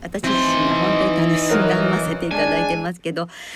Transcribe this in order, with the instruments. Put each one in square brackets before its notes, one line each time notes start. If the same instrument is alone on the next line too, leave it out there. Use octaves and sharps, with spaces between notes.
[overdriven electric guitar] E3 C6 [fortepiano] C4 [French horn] D#4
[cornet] D#5
[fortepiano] F#3 A#4 F6
[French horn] G#3 [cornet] D4 [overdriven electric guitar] G#5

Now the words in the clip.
私自身が本当に楽しませていただいてますけど。